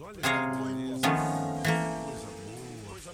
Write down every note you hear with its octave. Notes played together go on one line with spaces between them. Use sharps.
C3 C4 G#4 C#5 F5 A#5
D#3 F3 A3 B3 C#4
E3 A3 A#3